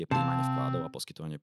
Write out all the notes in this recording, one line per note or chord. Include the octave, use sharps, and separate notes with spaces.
C3 C4 F5 A5